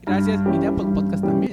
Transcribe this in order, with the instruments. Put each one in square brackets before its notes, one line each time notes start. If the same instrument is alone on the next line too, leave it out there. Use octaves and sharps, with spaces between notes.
[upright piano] G2
E3 G3 C#4 G4
G2
E3 G3 C#4 G4